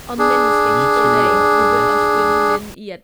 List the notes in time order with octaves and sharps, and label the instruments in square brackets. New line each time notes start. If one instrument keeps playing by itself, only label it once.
[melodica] D4 G#4